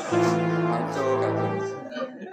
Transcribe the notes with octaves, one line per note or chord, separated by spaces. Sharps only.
A2 E3 F4
G4
G4